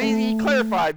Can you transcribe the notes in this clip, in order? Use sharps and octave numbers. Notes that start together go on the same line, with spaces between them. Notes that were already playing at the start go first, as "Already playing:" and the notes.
A3